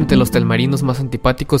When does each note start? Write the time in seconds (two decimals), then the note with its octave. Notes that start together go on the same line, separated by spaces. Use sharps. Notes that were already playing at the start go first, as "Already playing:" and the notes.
0.01 C4
0.09 G3
0.17 C4
0.25 E4
0.33 F3